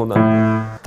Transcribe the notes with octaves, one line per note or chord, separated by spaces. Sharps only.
A2